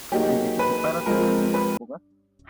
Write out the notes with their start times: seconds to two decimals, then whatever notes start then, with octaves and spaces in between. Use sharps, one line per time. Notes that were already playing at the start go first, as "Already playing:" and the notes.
0.12 F#3 A#3 D#4 G4 G#4
0.59 B4
1.06 F3 G#3 C4 A#4
1.54 B4